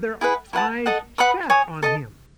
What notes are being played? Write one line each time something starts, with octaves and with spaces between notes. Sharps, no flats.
E4 G#4 B4 F#5
E4 B4 F#5 A5
A4 D#5 F#5
B4 F#5 B5 D#6
C#5 G#5 D#6
A4 D#5 A5